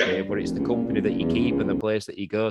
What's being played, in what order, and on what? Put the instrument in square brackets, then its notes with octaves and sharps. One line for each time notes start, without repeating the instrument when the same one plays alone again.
[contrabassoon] G2
D#2
F1
C#2
A#2
C2
F#1
E2
C#2
C#2
B1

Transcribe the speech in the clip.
the beer, but it's the company that you keep and the place that you go